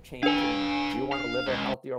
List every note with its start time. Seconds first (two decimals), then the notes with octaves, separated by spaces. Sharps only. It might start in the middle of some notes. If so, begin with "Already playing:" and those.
0.23 D4 B4 F5 G#5
1.12 F5
1.46 C#2